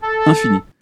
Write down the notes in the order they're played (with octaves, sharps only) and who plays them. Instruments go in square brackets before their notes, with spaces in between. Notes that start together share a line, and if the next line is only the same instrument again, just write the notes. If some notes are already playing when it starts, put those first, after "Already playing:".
[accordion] A4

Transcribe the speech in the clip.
infini.